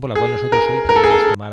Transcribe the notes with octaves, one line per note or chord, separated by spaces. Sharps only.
G#4
A#4
A#4
A4
G#4
A4